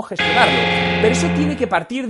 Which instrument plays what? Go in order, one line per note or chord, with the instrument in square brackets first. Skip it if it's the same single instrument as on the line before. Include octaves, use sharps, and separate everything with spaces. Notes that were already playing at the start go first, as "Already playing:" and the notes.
[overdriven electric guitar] F2 G#4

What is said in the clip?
gestionarlo, pero eso tiene que partir